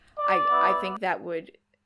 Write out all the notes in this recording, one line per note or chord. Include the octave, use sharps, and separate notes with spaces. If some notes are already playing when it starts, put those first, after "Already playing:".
D5
B3 E4